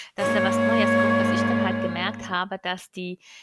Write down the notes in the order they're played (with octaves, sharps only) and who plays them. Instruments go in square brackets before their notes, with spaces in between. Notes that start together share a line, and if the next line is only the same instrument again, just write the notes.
[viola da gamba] G#2 A#3 [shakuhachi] C#5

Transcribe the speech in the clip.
dass da was Neues kommt, was ich dann halt gemerkt habe, dass die,